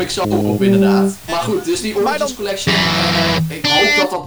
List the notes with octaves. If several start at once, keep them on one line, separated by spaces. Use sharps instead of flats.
G#2
G3
F#2 E3
D4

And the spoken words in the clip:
ik zo op, inderdaad. Maar goed, dus die Origins dan- Collection, eh, ik hoop dat dat